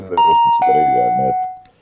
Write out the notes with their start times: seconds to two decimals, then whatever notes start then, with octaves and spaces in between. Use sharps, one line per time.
0.17 A#5
0.62 F#5